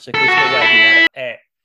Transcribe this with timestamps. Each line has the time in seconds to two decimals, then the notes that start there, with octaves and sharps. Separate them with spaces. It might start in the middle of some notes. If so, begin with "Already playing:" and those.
0.14 A4
0.28 F#4
0.37 A4
0.61 E4